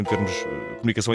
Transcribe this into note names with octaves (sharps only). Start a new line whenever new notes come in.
A2 F4 A#4 B4 E5 G5 A#5